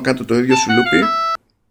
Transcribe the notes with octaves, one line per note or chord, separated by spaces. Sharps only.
A5
F#5
F5
E5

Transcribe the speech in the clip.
κάτω το ίδιο σουλούπι